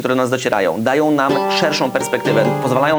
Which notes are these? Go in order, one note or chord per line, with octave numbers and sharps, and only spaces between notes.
G3 A5 B5
A#4
D3 G3 D4 C5
G#4